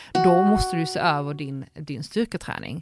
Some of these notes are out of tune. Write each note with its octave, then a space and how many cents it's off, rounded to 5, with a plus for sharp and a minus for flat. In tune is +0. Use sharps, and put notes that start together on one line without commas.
F#4 +10